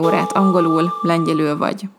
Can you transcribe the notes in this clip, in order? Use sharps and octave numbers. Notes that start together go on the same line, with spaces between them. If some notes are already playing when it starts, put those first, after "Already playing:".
A4 B4 G#5 D6